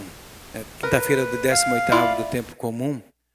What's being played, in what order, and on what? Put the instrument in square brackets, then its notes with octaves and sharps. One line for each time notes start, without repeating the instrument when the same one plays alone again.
[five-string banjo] A#4 [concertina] B4
[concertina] F5
[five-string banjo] E4 F4 D5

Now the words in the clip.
é, quinta-feira do 18 do tempo comum,